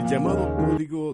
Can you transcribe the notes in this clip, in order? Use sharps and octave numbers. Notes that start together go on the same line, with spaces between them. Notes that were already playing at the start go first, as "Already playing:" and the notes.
Already playing: A#2 F3 A#3
D#2 C#3 G#3 C#4
D#3 G#3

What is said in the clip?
llamado Código